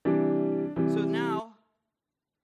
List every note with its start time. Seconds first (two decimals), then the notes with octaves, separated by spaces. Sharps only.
0.05 C3 E3 G3 D4
0.76 C3 E3 G3